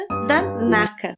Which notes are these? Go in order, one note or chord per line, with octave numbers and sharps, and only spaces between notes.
G2 D#6
G2
F3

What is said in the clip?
da NACA.